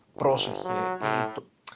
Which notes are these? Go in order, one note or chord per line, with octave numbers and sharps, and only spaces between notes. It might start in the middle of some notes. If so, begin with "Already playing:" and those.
G1
F#3
A2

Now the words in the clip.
πρόσεχε ή το,